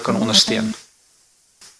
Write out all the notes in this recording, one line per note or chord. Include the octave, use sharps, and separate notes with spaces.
G3
A3
G3
A3